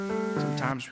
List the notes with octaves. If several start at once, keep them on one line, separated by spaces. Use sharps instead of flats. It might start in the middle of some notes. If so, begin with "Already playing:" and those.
Already playing: G3
A3
D3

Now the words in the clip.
Sometimes